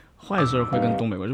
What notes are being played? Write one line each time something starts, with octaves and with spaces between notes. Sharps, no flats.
E2 A#2 D6 E6
F#1 G3 B3 C4 D#4 G4 F5